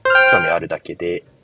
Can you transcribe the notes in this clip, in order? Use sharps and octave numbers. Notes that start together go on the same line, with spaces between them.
C5 G5 F6